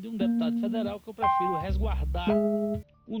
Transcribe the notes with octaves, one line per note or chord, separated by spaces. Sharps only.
A#3
G5 C6
C2
G#3 G#4 E5